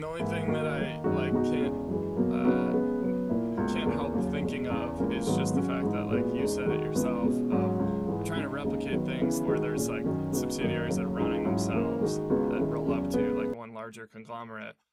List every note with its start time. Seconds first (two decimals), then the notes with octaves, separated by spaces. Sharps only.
0.20 G#2 E3 A#3 E4
0.48 D#3 A#3 D#4 F#4
0.76 D#3 A#3 D#4
1.04 F#2 D#3 G#3 D#4 F#4
1.32 B2 G#3 D#4 F#4
1.60 E2 C#3 G#3
1.88 F#2 E3 G#3
2.16 B2 F#3 A#3
2.44 C#3 F#3 B3 D#4 F#4
2.73 C#3 G#3 B3
3.01 C#3 F#3 B3
3.29 A#2 A#3 E4
3.57 C#2 B2 A#3
3.85 E2 C#3 E3 A#3
4.14 D#2 C#3 F#3 C#4
4.41 E2 B2 G#3
4.70 E2 C#3 E3
4.98 C#2 C#3 E3 A#3 C#4
5.27 G#2 D#3 F#3 B3
5.54 C#3 F#3 C#4 F#4
5.82 G#2 E3 G#3 D#4
6.11 A#2 G#3 B3 F#4
6.39 E2 C#3 G#3 D#4
6.66 D#3 G#3 D#4 F#4
6.95 C#2 C#3 E3 B3
7.23 B2 G#3 C#4
7.52 G#2 F#3 C#4 F#4
7.79 C#2 C#3 F#3
8.07 G#2 E3 G#3
8.36 C#3 G#3 D#4
8.64 D#2 C#3 G#3 D#4
8.92 D#3 F#3 B3
9.20 C#3 E3 B3 E4
9.48 D#3 G#3 D#4 F#4
9.76 A#2 G#3 C#4
10.04 F#2 D#3 F#3 C#4
10.32 C#3 G#3 B3 D#4 F#4
10.61 F#2 D#3 A#3 D#4
10.89 D#2 C#3 F#3
11.17 C#2 C#3 E3 G#3 D#4
11.45 G#2 F#3 C#4 E4
11.73 C#3 E3 A#3 C#4
12.01 D#3 G#3 D#4 F#4
12.30 C#2 C#3 G#3 B3 F#4
12.58 D#3 G#3 C#4 E4
12.86 E2 C#3 F#3 C#4
13.14 C#3 G#3 B3